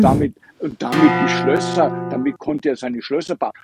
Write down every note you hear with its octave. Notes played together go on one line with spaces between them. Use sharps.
B2 F3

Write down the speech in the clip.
Und, damit, und damit die Schlösser, damit konnte er seine Schlösser bauen.